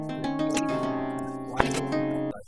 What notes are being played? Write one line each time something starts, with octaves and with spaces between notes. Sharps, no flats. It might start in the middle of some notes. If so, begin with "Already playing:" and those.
Already playing: D#3 A3
C4
C#4
D#4
C#4
C3 F#3 A3 D#4
C#4
C#3 F#3 A3 C4
D#4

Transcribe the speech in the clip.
to escape, to kind of quiet, it's outside